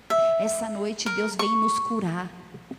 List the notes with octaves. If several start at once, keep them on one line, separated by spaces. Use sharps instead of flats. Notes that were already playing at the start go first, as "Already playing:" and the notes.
E5
A#4
C#6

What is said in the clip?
Essa noite Deus vem nos curar.